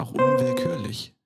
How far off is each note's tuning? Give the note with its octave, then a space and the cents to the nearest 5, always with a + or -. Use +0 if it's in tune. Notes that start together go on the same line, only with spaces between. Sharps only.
B3 +0 C5 +0